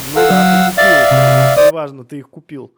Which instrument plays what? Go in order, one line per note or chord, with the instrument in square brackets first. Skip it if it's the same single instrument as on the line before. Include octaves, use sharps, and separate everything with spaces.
[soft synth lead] A4 [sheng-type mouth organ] F5 F#5 E6
[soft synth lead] F#3
[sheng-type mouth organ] D5 E5 F5 [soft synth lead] A6
[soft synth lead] C3
[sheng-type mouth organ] C5 D#6 [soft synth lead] D5